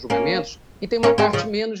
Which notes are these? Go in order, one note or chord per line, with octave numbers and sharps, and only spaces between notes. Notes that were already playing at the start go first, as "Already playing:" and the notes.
A#3 C#4
A#3 C#4
G#3 C4
C#3 F3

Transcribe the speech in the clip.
julgamentos, e tem uma parte menos